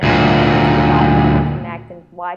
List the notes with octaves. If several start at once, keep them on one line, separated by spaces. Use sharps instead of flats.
D2 A#2